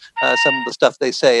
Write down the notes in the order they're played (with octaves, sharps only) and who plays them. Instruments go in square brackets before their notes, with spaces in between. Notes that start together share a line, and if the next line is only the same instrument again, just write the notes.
[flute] A#5